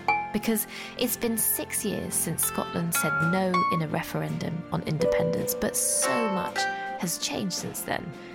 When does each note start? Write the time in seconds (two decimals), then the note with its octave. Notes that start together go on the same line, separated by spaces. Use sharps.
0.08 G#5
2.43 A4
2.95 C#4
3.54 C#6
5.00 B4 D5
6.02 C4 F#4 A4
6.56 G4 G5